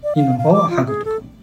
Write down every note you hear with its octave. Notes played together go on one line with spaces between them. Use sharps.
D5
F5
F5
D6
F4
G#4
A4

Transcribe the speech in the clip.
インドの方はハグとかも